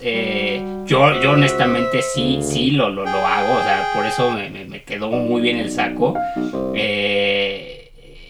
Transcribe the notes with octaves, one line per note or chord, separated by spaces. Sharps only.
G3 F#4
C#2 F#4 C5 E5
D2 C#3
G#4 G5
B1 D5
F5
B1
C2 C5